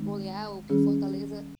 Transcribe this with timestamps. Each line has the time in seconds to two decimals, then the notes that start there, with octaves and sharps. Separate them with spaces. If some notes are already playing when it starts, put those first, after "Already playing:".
Already playing: D#3 G#3 C4 D#4
0.70 D#3 G3 C#4 G#4